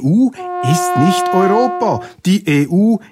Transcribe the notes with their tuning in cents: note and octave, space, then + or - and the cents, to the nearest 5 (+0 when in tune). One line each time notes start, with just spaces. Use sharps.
F4 +45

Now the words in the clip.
EU ist nicht Europa. Die EU